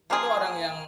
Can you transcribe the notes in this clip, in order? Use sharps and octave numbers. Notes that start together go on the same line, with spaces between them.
F3 A#3 F4 G#4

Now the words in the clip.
gue tuh orang yang